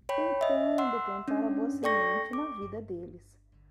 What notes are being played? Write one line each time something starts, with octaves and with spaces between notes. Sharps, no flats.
C#5 G5 B5
D#5 E5
F#5 C6 E6
C#4 D4
A4 D5 G5 C#6 A#6
D6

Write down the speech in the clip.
tentando plantar a boa semente na vida deles.